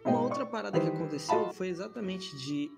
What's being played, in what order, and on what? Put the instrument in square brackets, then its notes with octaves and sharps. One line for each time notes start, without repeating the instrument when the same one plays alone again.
[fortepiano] G#2 B2 C5 D#5 G5
D5 C#6
D#3 E3 G3 B4 C5
F4 F#4 D#5 F5 A5 B5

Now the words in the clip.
Uma outra parada que aconteceu foi exatamente de.